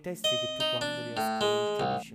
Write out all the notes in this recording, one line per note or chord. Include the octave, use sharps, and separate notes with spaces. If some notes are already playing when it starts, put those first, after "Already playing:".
D#5
D#4
D4
A2
G#3
C2